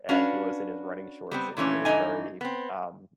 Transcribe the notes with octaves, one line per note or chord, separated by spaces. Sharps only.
C#4 D4 F#4 B4 F5
G3 B3 C4
A#2 E3 A3 C#4 D4
G2 A#2 E3 D#4 G#5
B3 C4